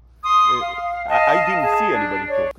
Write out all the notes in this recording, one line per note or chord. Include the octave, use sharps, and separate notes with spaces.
C6 D#6
F5
D#5 F5 A5
G#4 A5
D4
C#5 D5